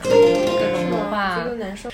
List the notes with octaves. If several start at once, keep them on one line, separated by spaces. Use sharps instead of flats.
C5
D4 A#4
F4
F3
G4
F3 F4
D3
D4
D3